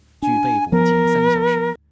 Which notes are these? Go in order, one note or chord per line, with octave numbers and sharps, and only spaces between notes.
D4 G#5
F3 B3 A#4